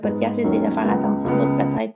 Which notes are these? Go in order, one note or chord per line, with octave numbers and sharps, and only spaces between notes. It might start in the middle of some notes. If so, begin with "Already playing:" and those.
G#2 G#3 B3
D#2 D#3 F#3 C#4
C#2 C#3 B3
C#2 C#3 B3